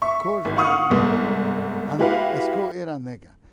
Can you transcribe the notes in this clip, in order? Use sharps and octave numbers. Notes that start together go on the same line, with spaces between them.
E5 C#6
G#1
F5 F#5 C#6 D#6 F6
G1 C2 G#2
G#3 E4 F#4 G4 B4 F5